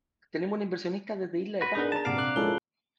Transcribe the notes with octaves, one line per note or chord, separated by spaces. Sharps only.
F#4 B4
B3 D4 D#4 G#4 A#4
A5 A#5 E7
A#1 C3 D5 F5 F#5 C7 D7 E7
D6 F#6 F#7
F3 G#3 C#4 E4 A4 A#4 G7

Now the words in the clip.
tenemos una inversionista desde Isla de Pascua, fíjate